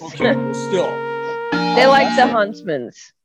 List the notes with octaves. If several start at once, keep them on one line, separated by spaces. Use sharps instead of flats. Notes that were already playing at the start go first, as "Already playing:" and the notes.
C#3 A#3 C4 A#4 C5
F3 A#3 D4 G#5 F6
A#4